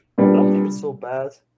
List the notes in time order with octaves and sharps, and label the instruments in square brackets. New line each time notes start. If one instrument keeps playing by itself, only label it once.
[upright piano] A#2 G3 B3 D4